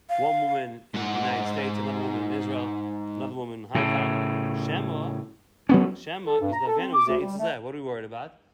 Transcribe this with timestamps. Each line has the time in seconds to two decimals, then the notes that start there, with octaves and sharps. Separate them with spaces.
0.10 F5
0.94 G#2 F#5
3.75 A2 C#3
5.69 F#3 B3 C#4
6.27 A4
6.41 G2
6.53 A#5
6.67 A4
6.78 C4
6.93 D6
7.07 D2
7.21 G3
7.38 A3